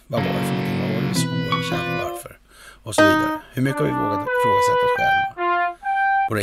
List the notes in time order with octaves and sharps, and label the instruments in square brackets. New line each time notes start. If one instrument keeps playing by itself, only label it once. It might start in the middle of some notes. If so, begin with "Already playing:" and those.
[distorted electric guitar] C#3 F#3 [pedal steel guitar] A#3 A4
[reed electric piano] B2 E3 C4 [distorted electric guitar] B4
[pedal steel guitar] C#6
F4 C5 D5
[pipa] D#4
[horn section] D4
B4
G5
F4
G5